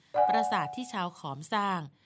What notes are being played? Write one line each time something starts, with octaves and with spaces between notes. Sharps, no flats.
D5 F#5 G#5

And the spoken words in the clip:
ปราสาทที่ชาวขอมสร้าง